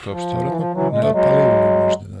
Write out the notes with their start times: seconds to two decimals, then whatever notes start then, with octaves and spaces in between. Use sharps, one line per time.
0.10 F3
0.46 E3
0.58 F3
0.73 E3 F#3
0.90 G#3
1.00 A3
1.11 F#3 G#3